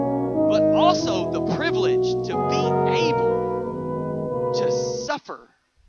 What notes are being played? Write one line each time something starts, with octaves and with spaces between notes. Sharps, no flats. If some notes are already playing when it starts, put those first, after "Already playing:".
Already playing: B1 B2 A#3 C#4
G#1 G#2 D#3 D#4
E2 B2 G#3 B3 E4
E4
B1 B2 A#3 F#4
F#2 C#3 G#3 B3 G#4
A#4
B1 B2 A#3
B4
G#1 F#2 D#3 G#3 B3 B4
C#2 B2 A#3 B4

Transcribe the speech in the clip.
but also the privilege to be able to suffer